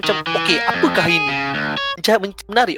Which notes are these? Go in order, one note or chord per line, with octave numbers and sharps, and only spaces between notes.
D#3
E3
A#3
F2
G#3
G#4
C#3
D2
C#5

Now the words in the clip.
macam, okay, apakah ini? Menarik